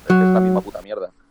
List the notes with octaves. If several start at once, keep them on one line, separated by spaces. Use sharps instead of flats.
F#3